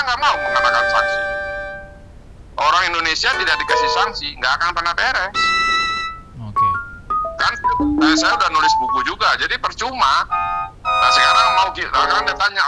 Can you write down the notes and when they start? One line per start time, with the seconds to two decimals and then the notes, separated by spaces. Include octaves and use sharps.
0.23 D5 G5
3.33 F#4 A4 D5
3.47 A5 C6
3.69 A#4 B4 D#5 A5
5.35 E6 B6
6.56 C#6
6.74 F6
7.10 D#6
7.25 E5
7.40 G#6
7.64 B5
7.80 D4
7.98 D#4
8.17 E5
8.32 G#5
8.63 A5
8.89 C#6
10.30 F5 G5 A5 D#6
10.86 C5 E5 F#5 A#5 B5 D#6
11.95 C#4 G#4 A4 D5 F#5 A#5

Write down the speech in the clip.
nggak mau mengenakan sanksi. Orang Indonesia tidak dikasih sanksi, nggak akan pernah beres. Oke. Kan saya, saya udah nulis buku juga, jadi percuma. Nah sekarang mau kita kan dia tanya,